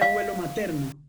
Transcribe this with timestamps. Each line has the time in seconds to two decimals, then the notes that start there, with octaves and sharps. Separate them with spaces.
0.01 F5